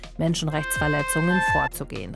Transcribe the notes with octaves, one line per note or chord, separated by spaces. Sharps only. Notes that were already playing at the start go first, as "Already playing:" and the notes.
C5
A5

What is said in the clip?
Menschenrechtsverletzungen vorzugehen.